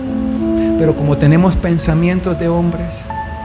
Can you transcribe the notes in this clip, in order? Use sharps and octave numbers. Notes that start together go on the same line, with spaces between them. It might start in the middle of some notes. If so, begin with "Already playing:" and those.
Already playing: C4
E4
C#4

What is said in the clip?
Pero como tenemos pensamientos de hombres,